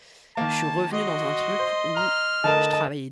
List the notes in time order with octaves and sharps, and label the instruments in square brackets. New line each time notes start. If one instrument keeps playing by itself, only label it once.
[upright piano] D#3 A#3 [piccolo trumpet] A5
[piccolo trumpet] F#4 [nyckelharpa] D#5 C6
[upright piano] C5
[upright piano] A#5 [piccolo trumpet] F6
[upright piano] D3 A3 A#4 [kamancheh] D#5 A5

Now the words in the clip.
je suis revenue dans un truc où je travaillais